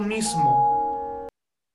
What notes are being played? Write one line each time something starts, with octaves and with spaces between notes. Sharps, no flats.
A#5
A#3 G#5
C#4
D#3
D#3